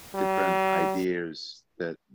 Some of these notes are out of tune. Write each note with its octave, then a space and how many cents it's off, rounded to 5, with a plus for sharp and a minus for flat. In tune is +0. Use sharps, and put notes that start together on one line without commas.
G3 -45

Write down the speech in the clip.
different ideas that